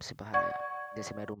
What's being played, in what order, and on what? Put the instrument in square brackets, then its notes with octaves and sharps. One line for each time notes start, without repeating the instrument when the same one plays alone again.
[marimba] D5 F#5 C#6 G#6